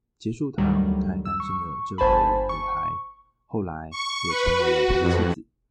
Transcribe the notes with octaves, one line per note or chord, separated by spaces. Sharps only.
D2 D#3 F#3 G3
E6
C#6
G1 C5 G#5 A5 B5
C#6
C#6
B4
F#4
F2